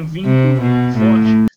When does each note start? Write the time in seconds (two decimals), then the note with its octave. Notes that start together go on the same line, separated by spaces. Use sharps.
0.25 C3
0.61 B2
0.97 A2